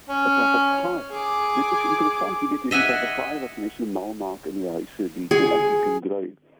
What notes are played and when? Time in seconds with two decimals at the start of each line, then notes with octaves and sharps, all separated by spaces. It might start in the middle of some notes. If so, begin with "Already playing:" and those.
0.09 C#4
1.11 G#4 D6
2.71 D#5 E5 F#5 G#5
5.31 G#4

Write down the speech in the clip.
'n papegaai dit is interessant jy weet hierdie papegaai wat mense so mal maak in die huise die die African grey